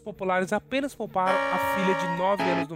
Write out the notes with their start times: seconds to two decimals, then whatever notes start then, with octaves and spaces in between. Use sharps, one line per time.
1.27 C#4 D5 A#5
2.39 C#4 G#4 A4 E5 G#5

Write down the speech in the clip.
populares apenas pouparam a filha de 9 anos do